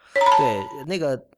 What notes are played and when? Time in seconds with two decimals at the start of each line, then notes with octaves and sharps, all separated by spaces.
0.16 C#5
0.21 A#5
0.26 B5
0.32 A5